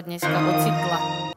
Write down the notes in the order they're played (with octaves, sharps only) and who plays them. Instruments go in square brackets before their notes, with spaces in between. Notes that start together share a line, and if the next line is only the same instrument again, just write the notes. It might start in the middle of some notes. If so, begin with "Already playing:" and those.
[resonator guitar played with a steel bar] F2 F3 [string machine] D#3 D#6
[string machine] A#5 A#6